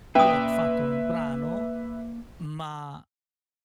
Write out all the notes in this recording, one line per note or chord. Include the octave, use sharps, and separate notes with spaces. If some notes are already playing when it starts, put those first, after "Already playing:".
A#3 C#4 B4 D5 E5 D#6